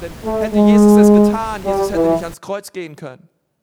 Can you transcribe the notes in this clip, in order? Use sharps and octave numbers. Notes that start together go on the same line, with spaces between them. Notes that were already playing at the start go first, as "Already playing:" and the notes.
A3
G#3
G3
E3